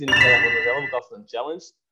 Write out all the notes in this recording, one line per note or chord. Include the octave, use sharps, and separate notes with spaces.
A6 B6 E7 F7